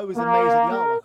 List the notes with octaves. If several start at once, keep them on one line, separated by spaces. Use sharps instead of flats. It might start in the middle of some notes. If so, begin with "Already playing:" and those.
A#3
A#4